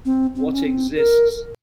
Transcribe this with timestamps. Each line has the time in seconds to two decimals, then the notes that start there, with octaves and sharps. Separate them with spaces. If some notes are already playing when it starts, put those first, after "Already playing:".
0.05 C4
0.35 C4
0.54 C#4
0.66 C4
0.96 A#4